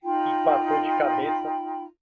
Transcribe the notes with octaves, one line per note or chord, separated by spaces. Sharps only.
D#4 F4 G5 B5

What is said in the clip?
empatou de cabeça